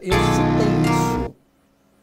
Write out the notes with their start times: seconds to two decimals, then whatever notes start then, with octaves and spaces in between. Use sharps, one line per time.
0.12 B1 D#3 G#3 F4 G#4 A4 D5
0.84 A#3 F5